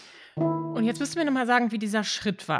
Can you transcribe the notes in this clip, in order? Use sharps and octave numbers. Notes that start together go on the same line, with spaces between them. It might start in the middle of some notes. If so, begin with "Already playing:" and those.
D#3 E4